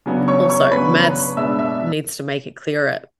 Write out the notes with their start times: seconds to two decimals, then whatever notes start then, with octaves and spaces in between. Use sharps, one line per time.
0.06 C#3 F#3 B3 D4
0.28 C#5 C#6
0.50 C#5 C#6
0.71 C#3 F#3 B3 D4 B4 B5
1.04 B4 B5
1.37 B2 G#3 D4 E5 E6
1.59 E5 E6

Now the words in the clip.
also Mads needs to make it clearer